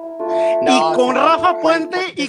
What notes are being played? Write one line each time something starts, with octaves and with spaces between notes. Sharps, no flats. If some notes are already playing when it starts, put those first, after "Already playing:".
Already playing: E4 A#4 E5
A3 D4 F4
A3 D4 F4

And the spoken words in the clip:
No, y con sí, no, Rafa Puente, y sí.